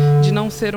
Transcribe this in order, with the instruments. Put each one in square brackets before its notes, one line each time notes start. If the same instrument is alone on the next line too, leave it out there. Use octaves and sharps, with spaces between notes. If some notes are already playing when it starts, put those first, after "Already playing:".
Already playing: [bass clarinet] D3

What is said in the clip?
De não ser